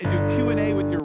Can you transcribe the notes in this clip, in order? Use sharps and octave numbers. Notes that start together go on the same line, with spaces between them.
G1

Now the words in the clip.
and do Q&A with your